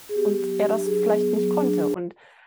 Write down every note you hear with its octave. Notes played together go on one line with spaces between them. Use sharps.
G#4
B3 G4
F#3
G4
D4
F#3 G#4
B3
F#3
D4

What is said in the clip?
Und er das vielleicht nicht konnte und